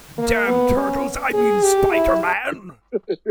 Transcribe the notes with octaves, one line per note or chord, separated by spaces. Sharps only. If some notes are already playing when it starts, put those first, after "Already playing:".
A#3
B3
C#4
G#4
G4
E4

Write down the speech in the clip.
Damn turtles, I mean Spider-Man.